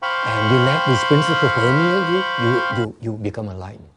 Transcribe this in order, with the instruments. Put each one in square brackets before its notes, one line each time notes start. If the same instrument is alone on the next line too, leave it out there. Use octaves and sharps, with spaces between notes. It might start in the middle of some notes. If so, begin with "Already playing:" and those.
[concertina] C5 F5 G5 B5 C#6